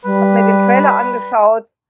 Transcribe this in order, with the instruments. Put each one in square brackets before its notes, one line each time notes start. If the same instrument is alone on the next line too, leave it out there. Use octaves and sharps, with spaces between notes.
[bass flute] G3 [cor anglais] B4